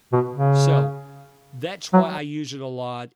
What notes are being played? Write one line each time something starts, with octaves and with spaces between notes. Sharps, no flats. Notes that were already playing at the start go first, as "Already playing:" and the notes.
B2
C#3
F#3